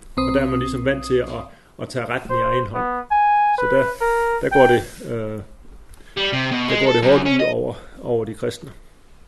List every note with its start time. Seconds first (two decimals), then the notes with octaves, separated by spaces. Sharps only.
0.17 B1 C4 D#6
2.30 C5
2.74 B3
3.11 G#5
3.58 B4
4.01 A#4
4.52 G5
6.17 G3
6.33 C3
6.51 B2
6.69 G#3
6.87 A4
7.03 F#2
7.26 C#4
7.39 D#5